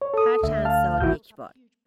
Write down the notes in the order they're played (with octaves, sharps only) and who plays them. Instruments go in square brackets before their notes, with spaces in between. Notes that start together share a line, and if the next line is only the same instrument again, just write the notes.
[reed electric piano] C#5
A4 D#6
[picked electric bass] D2 [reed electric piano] E5
[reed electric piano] F5 A5 F6
[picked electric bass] A1 D#3 [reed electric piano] E4 F#4 G6